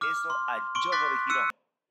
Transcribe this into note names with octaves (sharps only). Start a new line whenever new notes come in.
D6 F6
C6
C6 C#6 D7
C6 D6 F#6 A6 B6
E6 F#6 C#7 D#7